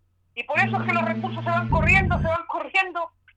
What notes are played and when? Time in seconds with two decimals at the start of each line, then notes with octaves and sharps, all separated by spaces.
0.53 A#2 A3
1.70 F#1 D2 G2
2.04 F#2 G6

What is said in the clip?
Y por eso es que los recursos se van corriendo, se van corriendo.